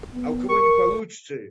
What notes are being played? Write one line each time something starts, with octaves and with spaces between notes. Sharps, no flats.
B3
A#4 C#6